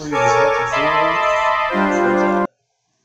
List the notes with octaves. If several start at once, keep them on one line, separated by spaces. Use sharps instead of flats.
A4 A#4 C#5 G#5 D6
D#5 E5 A5 B5 C6 D6
G3 D4 F4 C5